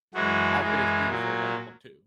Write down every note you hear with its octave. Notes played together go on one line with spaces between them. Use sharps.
F#2 E3 G#3 F#4
F#2 E3 G#3
A#2 F#3